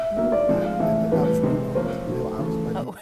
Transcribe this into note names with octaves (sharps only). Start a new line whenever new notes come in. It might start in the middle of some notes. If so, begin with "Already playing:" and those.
Already playing: E5
D#3 F#3 A#3 E5
D5
F3 G#3 C4 D#4
F5
A2 E3 G#3 E5
A2 E3 G3 B4
C3 D#3 G#3 C4 D#4
C3 F3 A#3 C#4 C5
D#3 F#3 A3
C#3 E3 A3